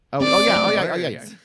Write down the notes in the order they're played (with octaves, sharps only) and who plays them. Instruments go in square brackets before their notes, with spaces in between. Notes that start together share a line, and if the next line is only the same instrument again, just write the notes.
[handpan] C4 [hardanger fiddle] D5
[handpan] C4
A3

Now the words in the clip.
Oh, oh yeah, oh yeah, oh yeah, yeah.